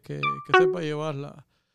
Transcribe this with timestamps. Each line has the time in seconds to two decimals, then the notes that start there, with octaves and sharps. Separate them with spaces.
0.23 D6
0.54 F#4